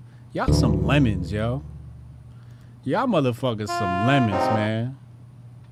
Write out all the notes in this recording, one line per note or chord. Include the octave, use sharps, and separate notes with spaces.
D2 A2 E3
F4
A2 C3 F#3 C4 D#4